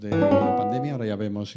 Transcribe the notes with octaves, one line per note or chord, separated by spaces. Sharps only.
E3
D4
C#4
B3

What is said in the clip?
de pandemia, ahora ya vemos